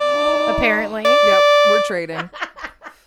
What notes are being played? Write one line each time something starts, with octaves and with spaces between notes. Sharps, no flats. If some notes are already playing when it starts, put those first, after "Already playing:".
Already playing: D5
D5